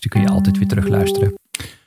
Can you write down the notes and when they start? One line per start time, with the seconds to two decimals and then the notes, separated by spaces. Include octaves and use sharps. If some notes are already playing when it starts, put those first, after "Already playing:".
0.15 G3
0.85 G4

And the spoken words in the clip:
Die kun je altijd weer terugluisteren.